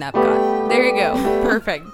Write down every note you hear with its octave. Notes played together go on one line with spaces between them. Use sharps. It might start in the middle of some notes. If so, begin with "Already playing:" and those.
G3 A3 B3 G4
G3 B3 G4
G3 A3 B3 G4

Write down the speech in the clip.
Epcot. There you go. Perfect.